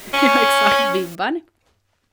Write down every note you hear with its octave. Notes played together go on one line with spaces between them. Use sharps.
C#4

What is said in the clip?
ja, exakt, Bibban.